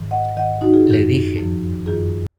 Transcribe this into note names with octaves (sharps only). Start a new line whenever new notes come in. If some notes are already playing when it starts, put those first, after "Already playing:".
Already playing: G#2 D#3
D#5 F#5
G#2 D#3 D#5 F#5
D#4 F#4
F4 G#4
F#2 D#3
F2 F3
F#2 D#3 F4 G#4